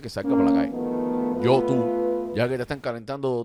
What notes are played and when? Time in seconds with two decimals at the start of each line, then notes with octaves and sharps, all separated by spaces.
0.24 A#3 C#4
0.70 D2 D#3 F3 A3 B3
1.34 A3 B3 F4 B4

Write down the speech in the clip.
que salga por la calle. Yo tú, ya que te están calentando